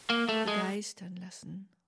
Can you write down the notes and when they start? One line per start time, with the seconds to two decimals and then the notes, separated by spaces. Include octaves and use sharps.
0.10 A#3
0.29 A3
0.48 G#3